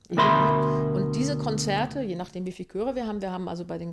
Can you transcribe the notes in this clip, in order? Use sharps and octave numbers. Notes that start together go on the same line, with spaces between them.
D2 B2 A#4 E5 B5 C6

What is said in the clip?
Mhm. Eben, ne? Und diese Konzerte, je nachdem wie viele Chöre wir haben, wir haben also bei den